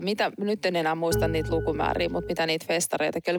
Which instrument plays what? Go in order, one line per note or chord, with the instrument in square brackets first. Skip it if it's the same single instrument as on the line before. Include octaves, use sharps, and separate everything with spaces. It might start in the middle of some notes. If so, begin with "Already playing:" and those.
[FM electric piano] B1 A2 G#4 F#6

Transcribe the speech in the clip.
Mitä, nyt en enää muista niitä lukumääriä, mutta mitä niitä festareita oli.